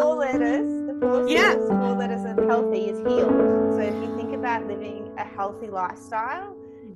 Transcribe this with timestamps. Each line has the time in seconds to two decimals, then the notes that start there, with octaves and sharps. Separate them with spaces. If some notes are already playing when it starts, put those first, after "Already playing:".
Already playing: B3
0.33 D4
1.02 B3
1.35 A3
1.70 G3
2.38 A3
3.05 B3
3.17 A3
3.29 C#4
3.39 A3